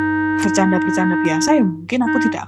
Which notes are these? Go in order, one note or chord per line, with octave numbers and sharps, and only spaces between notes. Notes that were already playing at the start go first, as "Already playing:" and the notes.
Already playing: D#4
D#4